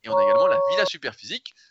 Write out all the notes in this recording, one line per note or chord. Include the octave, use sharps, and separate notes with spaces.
C#5 A#5 C#6